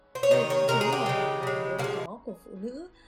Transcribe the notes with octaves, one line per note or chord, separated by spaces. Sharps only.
C5
C#5
C3 D#3 D#5
C#5
C3 D#3 G#3 A#4
G#4
G4
C#3 G#3
C#3 G#3
C3 A#3
F3 G#3